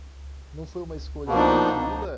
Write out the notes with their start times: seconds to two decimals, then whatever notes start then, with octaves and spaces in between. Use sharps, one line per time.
1.27 B2
1.30 A#3
1.33 F3
1.36 D4
1.39 D#4